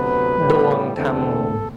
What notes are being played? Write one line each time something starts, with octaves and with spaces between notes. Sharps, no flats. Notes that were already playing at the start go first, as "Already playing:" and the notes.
Already playing: D2 C3 F#3 B3 B4
A2 G3 B3
E2 D3 A3 C4 A4